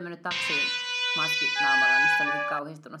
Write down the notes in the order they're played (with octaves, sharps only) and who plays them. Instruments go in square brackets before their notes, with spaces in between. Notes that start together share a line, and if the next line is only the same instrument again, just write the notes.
[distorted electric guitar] B3 C4
B4
[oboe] G#5
D5